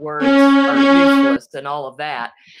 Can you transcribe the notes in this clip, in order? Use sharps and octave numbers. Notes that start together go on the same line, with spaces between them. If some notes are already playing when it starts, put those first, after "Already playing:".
C#4
C#4